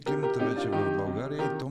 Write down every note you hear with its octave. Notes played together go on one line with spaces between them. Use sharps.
C3 G4 A#4
G4 A#4
C3 D#4 G4
D4 F4
D#3 D#4 G4
C3
D#3 G4 A#4